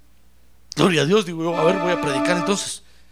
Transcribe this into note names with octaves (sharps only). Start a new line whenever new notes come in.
D4 E5 A5 D6 D#6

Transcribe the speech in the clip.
Gloria a Dios, digo yo, a ver, voy a predicar entonces.